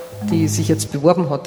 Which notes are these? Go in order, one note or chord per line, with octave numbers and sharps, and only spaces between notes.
G#2
G#3
G#2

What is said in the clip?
die sich jetzt beworben hat.